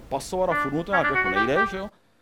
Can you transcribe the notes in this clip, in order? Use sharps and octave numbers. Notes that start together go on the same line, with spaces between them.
D4
C#4
D4
F#4
F#4
G4
G4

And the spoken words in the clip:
pasovat a furt mu to nějak jako nejde, že jo?